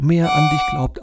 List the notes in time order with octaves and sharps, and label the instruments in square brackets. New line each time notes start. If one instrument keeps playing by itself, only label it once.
[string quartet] F#5 D6